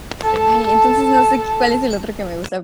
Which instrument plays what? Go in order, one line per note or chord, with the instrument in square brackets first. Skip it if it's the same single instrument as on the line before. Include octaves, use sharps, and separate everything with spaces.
[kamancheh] A4 A5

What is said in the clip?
Sí. Ay, entonces no sé cuál es el otro que me gusta,